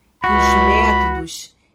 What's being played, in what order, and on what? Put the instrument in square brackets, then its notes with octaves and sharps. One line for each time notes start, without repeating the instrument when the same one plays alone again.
[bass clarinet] C#2 [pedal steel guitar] F#4 [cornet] B5